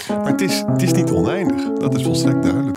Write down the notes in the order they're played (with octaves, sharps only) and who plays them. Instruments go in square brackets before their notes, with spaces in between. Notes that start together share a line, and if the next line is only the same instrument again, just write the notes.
[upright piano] G#3
C#4
G#3
C3
E3
A4
F4
C#4
A3
C3
E3
C#4
C#4